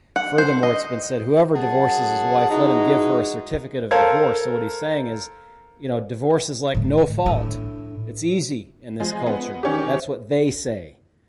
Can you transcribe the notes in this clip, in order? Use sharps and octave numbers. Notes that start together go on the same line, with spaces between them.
F#5
C5
D#5
F#2 G#4 F#5 A5
E3 G#3 D#4 F#4
A4 A#4 C5 F5 G#6
A2 D3
A2 D4 E6 D#7
F3 G#3
B3
D#3 C#4 G4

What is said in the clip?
Furthermore, it's been said, whoever divorces his wife, let him give her a certificate of divorce. So what he's saying is, you know, divorce is like no fault. It's easy in this culture. That's what they say.